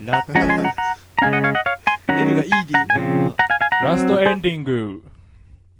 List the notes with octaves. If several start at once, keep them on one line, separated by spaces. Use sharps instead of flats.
F#5 A#5
F3 G#3 C#4 F#5 A#5
G#5 C6
F#5 A#5
F#5 A#5
A#5
C#3 G#3 C#4 F5 G#5
D#5 F#5
C#5 F5
D#5 F#5
C#5 F5
G#5 C6
D#3 F#3 C#4 F#5 A#5
G#5 C6
F#5 A#5
G#5
C#3 F3 C4
F#5 A#5
F5 G#5
F5 G#5
F#5 A#5
F#3 C4
G#4 C5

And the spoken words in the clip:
ラ、?L が ED。ラ、ラストエンディング。